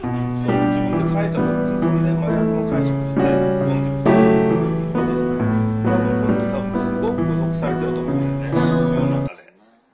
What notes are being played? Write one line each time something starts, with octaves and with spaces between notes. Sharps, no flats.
B2
G3 D4 G4
E3
G3 B3
E3
A3 E4
C#3
G3 C#4 F#4
C#3
F#3 A3 E4 G4
E3
B3 F#4
A2
F#3 B3 F#4
G3
B3 E4
E3
B3 F#4
C#3
E3 B3
C#3